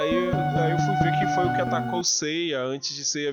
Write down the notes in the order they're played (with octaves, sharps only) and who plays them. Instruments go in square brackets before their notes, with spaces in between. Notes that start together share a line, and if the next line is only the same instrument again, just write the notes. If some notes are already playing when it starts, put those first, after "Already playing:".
Already playing: [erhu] C#5
[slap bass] B3
[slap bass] D3 [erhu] F#5
[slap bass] D3
D3
D3
D4
B2
A#3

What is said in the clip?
Aí eu, aí eu fui ver que foi o que atacou Seiya antes de Seiya